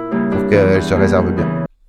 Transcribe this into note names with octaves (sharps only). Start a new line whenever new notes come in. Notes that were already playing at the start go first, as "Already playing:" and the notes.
Already playing: A#2 E4 E5
C#3 G3 A#3
G2 D4
E3 B3
E2
B2 G3 A#3
E2
C#3 E3 B3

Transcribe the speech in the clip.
pour qu'elle se réserve bien.